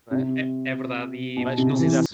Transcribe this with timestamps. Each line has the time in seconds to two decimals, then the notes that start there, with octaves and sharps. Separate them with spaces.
0.11 C3
1.37 B2
1.58 C3
1.79 E3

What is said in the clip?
É? É, é? verdade. E mas não sei já se...